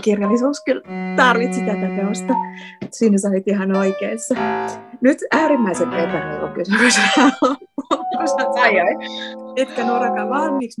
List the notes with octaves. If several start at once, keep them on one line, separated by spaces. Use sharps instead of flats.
D#5 C6
F#3
A5 A#5
D5
A1
E4 F4 G#4 A5 A#5
B2 B3 E4
F#3 G3 B3 D#4 E4
D#2 G#3 F#4 C#5
G5
F#5
A2 C4
E3 G#3 C4 F#4
C#4 D#4 C5